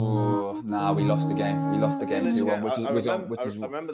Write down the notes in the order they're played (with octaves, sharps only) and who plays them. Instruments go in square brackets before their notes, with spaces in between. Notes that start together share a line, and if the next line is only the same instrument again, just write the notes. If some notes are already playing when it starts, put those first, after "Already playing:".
Already playing: [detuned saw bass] A#2
[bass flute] D#4
D#4
D#4
[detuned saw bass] D#3
[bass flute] D#4
[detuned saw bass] C#3 [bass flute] D#4
[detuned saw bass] D#3 [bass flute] C#4
[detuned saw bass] C4
A#3